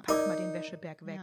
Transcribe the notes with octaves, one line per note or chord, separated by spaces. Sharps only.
D#4 A#4 D5 D6